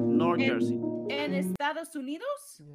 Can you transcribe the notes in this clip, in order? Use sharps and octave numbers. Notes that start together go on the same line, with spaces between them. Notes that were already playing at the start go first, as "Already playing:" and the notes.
Already playing: A#2 D#4
A#2
A#2
A#2
D#4
G#4
F#3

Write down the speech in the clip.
North And- Jersey. En Estados Unidos?